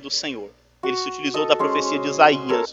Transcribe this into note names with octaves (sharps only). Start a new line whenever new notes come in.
F#4
A4 D#5
G#3 C#4 C5
A4 A#4 C#5